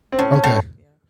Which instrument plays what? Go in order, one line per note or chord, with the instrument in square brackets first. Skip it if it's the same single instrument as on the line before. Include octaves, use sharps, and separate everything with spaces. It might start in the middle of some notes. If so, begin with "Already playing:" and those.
[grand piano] C4
[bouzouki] A2 [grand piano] C#4
[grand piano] C#4
[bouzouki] A2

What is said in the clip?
That I Okay, yeah.